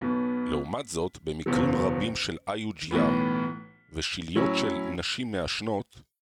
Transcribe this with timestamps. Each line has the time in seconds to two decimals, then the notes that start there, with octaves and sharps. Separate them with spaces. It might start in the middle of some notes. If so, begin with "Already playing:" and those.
0.01 B1 B2 B3
1.46 F#1 E2 B2 F#3
2.91 B1 A2 E3 B3
4.36 A2 F#3 C#4 E4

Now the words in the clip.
לעומת זאת, במקרים רבים של IUGR ושליות של נשים מעשנות,